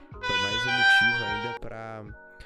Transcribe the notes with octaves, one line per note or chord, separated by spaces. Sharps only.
B4
G5
A#4